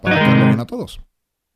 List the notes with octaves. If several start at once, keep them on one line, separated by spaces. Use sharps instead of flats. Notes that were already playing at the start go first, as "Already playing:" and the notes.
C3 D#3 F#3 G#3 D#4